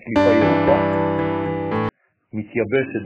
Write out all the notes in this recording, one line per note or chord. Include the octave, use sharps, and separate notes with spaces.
G2 D4
E3
G2
E3
E3
E3
A2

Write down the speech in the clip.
קליפה ירוקה, מתייבשת